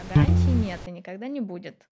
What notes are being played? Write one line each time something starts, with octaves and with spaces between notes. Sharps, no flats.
D3
G#2
F2